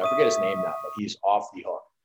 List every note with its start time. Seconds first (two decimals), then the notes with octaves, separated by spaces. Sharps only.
0.02 E5 C#6 D#6 D#7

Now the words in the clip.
I forget his name now, but he's off the hook.